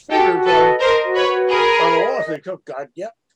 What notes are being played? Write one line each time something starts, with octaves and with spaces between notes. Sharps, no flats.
F#4 G4 A4
F#4
A4 B4
D#5
A#4 C5 D#5
F#4
B4 C#5
F#4
G#4 A#4 B5
B5
D#5